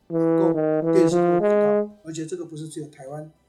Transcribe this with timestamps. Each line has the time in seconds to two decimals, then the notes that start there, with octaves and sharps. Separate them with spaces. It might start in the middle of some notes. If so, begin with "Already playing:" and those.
0.11 E3
0.54 D#3
0.83 E3
1.12 F3
1.41 G#3